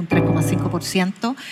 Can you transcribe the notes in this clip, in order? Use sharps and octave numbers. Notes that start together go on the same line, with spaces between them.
A1 D3 E3 B3 D7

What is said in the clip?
un 3,5%